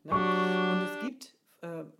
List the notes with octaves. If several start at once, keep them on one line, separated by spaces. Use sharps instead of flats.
F#3 D4 G4 C#6